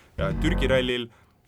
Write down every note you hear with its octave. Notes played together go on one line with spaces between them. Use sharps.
D#3
F#1
F#2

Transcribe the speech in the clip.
ja Türgi rallil